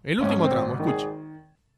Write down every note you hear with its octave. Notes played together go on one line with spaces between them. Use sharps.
G#2 C#4
C4
G#1
D#3
G#4